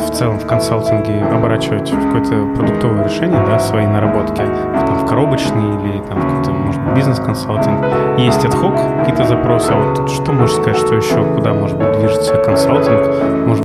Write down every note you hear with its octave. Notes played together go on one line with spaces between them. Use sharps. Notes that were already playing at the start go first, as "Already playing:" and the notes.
Already playing: D#2 D#3 A3 E4
D#4
E2 B2 A3 E4
E4
F#1 F#2 E3 A3
C#2 C#3 G#3
E2 D#3 G#3 D#4
E4
A1 G#2 F#3 E4
F#4
E4
D#2 D#3 G#3 E4
D#4 F#4
C#2 C#3 F#3 A3 E4
D#4
E4
D#4
B1 B2 G#3
E1 D#2 C#3 F#3
G#1 G#2 F#3 D#4
C#2 B2 G#3 E4
B4
F#4 A4
C#2 B2 G#3 E4 G#4
D#4 F#4
E4
E1 D#2 D#3 E4
E4
D#4 F#4
E4 G#4
A4
C#2 B2 F#3 G#4 B4
G#4
E2 D#3 F#3 A3 F#4 A4
B4
F#4 A4
E2 C#3 E3 A3 G#4 B4
B4 D#5
D#2 D#3 A3 A4 C#5
A4 C#5
A4 C#5
F#1 F#2 E3 C#5
B4
A4
G#4 B4
A4 C#5
F#2 E3 A3 B4 D#5